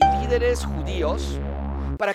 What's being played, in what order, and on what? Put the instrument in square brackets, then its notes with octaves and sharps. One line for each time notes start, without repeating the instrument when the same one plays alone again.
[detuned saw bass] C#2 [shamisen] G5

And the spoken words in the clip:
líderes judíos para